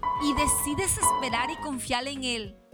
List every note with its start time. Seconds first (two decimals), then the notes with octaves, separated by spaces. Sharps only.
0.03 B5
0.20 C#6
0.37 B5
1.03 B5
1.35 A#5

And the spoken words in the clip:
y decides esperar y confiar en Él,